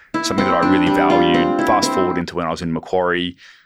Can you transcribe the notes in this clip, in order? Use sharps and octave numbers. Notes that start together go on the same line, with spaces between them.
E4
C4
D4
G3
F4
C4
E4
C4